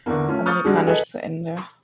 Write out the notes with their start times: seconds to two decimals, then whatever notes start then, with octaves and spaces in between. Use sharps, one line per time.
0.06 E2 D3 A#3
0.27 A3 C#4 F4
0.46 C#6 D#6 F6 G6 A6
0.64 G3 G#3 D4 F#4 G#4
0.87 G#4 A4 B4 D#5 G#5